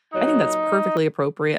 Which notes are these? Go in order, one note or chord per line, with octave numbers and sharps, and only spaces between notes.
A#2 F#3 D#4